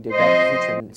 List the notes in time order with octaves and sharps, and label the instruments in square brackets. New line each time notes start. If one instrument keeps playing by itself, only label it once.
[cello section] F3 C4 C5 D#5